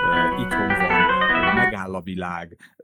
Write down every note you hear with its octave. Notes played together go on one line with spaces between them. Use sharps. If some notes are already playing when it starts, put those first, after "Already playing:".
Already playing: B4
B3 E4
F#3
B3 E4
F#3 G4
G4
B3 E4 A4
B4
F#3 C5
D#5
B3 E4
E5
F#4
G3 G4
F#4